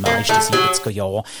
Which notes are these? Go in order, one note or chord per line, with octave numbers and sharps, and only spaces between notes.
A#3
A3
F#3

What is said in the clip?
meisten 70er Jahre